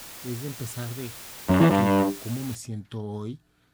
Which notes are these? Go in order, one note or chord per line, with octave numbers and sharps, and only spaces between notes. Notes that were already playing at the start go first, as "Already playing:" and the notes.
F#2
E3
G2